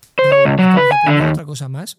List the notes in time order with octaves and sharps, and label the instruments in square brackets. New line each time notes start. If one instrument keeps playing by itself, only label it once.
[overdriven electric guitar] C5
C#5
C#2
F#3
B4
G#5
D3
D#2